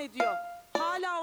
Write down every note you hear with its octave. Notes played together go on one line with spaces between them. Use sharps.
F5
D5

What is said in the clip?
ediyor. Hala